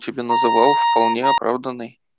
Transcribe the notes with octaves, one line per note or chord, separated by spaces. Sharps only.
A#5
A#5